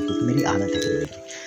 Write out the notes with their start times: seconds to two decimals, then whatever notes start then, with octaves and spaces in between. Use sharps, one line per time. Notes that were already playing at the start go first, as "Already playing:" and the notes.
Already playing: D4 G#4
0.08 E4
0.38 B4
0.75 G#4
0.82 A4